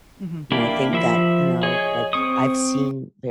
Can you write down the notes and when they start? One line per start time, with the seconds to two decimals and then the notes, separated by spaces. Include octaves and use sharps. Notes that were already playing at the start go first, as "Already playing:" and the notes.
0.52 A#3 D4 E4 G4
0.93 F3 E5 B5
1.63 G#4 C#5 D#5
2.13 C4 C#6 D#6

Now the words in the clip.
hmm you know i think that you know like i've seen